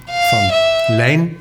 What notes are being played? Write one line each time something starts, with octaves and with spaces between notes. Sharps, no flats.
F5
E5